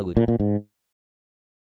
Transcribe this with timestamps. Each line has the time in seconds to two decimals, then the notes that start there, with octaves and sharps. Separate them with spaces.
0.17 A#2
0.28 A#2
0.40 G#2